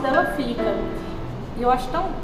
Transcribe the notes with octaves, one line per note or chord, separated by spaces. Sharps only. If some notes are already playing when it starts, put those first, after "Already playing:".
Already playing: A2 F3 C4 E4
D5
B2 A3 E4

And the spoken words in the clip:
dela fica. E eu acho tão.